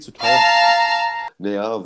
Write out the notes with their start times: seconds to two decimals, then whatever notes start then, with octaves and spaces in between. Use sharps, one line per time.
0.22 F5 A5 A#5